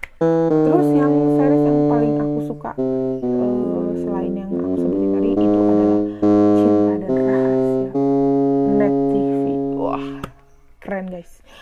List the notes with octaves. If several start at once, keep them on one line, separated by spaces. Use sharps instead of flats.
E3
D#3
D3
C3
B2
F2
F2
F#2
F2
G2
G#2
G#2
C3
C#3